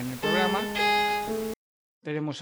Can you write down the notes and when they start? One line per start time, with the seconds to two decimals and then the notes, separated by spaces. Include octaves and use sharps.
0.23 G#3 A4
0.75 G#4
1.27 A3